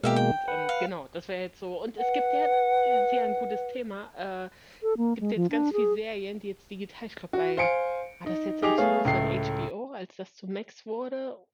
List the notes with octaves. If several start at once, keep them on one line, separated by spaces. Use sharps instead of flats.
B2 G#3 A#3 G4 E5 F5
G5
B4 F#5
F5
B4 F#5
A4
A#3
G#3
F3
D4
G#4
F#4
C5 F5 G#5 C#7 D7
D#4
D#4 G4 G#4 D6 F7
A3 B3 G#4 C#5 F5
C#2 A2 A3 C7